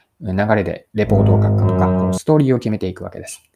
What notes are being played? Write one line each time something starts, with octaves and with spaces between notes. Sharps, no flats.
G#1
F#2